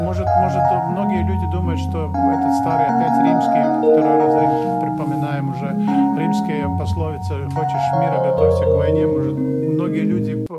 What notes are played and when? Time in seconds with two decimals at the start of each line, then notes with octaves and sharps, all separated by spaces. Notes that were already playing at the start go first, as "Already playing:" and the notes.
Already playing: F#2 D#5 F#5
0.15 F#2
0.27 F5 G#5
0.40 C#3
0.60 G#5
0.65 C3 F#5 A#5
0.90 G#3
1.15 F2
1.40 D#3
1.65 C4
1.89 F#3
2.14 C#4 F5 G#5
2.32 F#5 A#5
2.39 C#4
2.64 C3
2.70 F5 G#5
2.89 A#3 F#5 A#5
3.07 F5 G#5
3.14 C#4
3.27 D#5 F#5
3.39 A#3
3.45 F5 G#5
3.63 D#4 D#5 F#5
3.83 A#4
3.89 D#4
4.01 F5 G#5
4.14 D#4
4.20 F#5 A#5
4.38 C3 F5 G#5
4.64 F#3
4.88 D#3
5.14 C#3
5.38 F3
5.63 G#3
5.88 C#4 F#5 A#5
6.12 G#3
6.38 F3
6.63 F#2
6.87 F#2
7.13 F#2
7.38 C#3
7.56 F#5 A#5
7.63 C#3
7.75 F5 G#5
7.87 C#3
7.93 C#5 F5
8.12 F3 C5 D#5
8.37 F2 A#4 C#5
8.62 C#3 A#4
8.88 D#4
9.13 C#3
9.37 C4
9.63 D#4
9.87 G#3
10.12 A#2